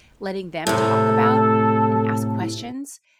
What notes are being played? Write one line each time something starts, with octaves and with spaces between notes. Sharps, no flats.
A2 C3 A4